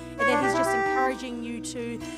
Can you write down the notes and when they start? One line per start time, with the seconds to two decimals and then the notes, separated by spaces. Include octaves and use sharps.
0.19 C#5
0.31 D4
0.42 G4
0.54 E4
0.65 G4